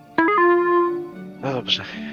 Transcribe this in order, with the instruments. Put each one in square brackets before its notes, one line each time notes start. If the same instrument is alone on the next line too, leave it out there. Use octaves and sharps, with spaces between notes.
[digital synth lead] E4
G#4
F4